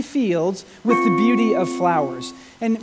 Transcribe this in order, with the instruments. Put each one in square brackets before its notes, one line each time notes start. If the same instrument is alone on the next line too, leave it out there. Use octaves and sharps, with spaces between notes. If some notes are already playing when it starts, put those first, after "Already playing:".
[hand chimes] C4 F4 C#6 C#7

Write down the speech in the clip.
fields with the beauty of flowers. And